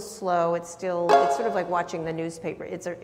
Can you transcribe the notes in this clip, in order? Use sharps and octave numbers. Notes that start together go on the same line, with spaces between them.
G#4 C#5 F5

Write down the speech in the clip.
slow. It's still, it's sort of like watching the newspaper. It's a,